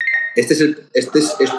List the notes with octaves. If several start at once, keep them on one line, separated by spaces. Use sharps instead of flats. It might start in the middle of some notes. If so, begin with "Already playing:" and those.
A#6
C7
A#6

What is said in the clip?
Este es, el, este es,